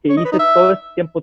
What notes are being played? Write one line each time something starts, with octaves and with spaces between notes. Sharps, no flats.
C#5
D#5
B4
D#4
E5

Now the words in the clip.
que hice todo este tiempo,